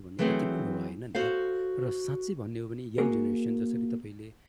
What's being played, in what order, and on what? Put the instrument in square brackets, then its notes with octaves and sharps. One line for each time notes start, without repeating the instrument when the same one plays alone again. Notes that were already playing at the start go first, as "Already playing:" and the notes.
[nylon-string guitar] E3 F#3 A3 C4 G#4 A4
F#4 A4 C5 F5
[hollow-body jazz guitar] A#3 F#4 G#4 A#4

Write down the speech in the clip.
भन्ने त केही पनि रहेन नि त। र साँच्चै भन्ने हो भने यङ जेनेरेसन जसरी तपाईँले